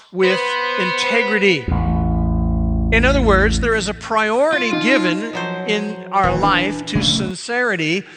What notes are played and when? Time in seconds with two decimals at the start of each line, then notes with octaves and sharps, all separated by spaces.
0.23 B3 B4 C5
1.68 A1 E2
4.53 F4
4.73 D#4 F4
5.33 F3 F#3 C5
6.24 D#1 E3
6.43 D4
6.95 C#3 A3 C#4